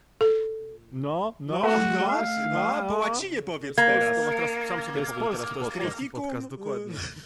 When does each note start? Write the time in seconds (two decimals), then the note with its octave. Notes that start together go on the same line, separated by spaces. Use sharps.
0.21 A4
1.63 A3 F#4
2.09 F5
3.78 A#3 G#6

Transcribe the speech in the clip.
E, mm, No, no, No, no, masz, a, ma, po łacinie to powiedz jest polski- teraz. No, teraz sam sobie To jest powiem teraz, polski to jest polski podcast, dokładnie.